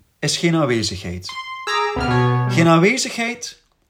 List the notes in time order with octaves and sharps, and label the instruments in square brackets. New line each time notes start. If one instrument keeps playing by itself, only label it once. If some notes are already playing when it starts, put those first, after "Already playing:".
[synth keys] C6
[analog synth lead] G#4 [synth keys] A#5 D6 E6
[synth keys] C#2 C3 F6 [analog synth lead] B3
[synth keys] B2 C#5
[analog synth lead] G3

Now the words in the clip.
is geen aanwezigheid. Geen aanwezigheid,